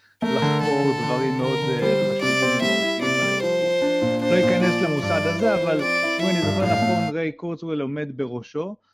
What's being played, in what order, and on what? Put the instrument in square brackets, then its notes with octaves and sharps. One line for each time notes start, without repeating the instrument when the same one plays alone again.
[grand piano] A3 [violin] A#4
[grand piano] D3
[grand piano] D3 [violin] A4
[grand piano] D3
D3
D3
[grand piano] D3 [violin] A#4
[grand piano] D3
[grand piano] G3 [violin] C5
[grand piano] G3
[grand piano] C3 [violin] D5
[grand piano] C4
[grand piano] G3 [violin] E5
[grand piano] E4
[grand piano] C3 [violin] D5
[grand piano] G3
[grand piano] F3 [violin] C5
[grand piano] F3
D4
A#2
[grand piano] D4 [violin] C5
[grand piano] A#2
[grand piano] F3 [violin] D5
[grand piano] F3
[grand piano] G2 [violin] D5
[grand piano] E4
[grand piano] E4 [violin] C5
[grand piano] F3
[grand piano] C4 [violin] D5
[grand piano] E4
[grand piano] F3 [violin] E5
[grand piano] G2
[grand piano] A2 [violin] F5
[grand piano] A3